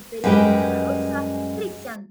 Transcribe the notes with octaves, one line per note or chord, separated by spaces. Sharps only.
F#2 G3 G#3 B4 G5